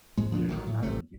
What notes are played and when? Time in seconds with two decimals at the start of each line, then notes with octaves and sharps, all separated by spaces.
0.17 G#2 G#3
0.31 D2 F3 B3 D4
0.49 A1 D#3 F#3
0.67 A2
0.83 A1 C3 A3